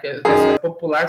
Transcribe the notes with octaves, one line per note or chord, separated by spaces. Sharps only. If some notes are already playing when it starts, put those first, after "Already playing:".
F#2 D#3 G#4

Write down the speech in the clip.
É, é popular